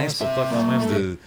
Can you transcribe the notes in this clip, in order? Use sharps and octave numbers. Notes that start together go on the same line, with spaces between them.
C3 E5
A#3
A3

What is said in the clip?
nice hein. pour toi quand même de.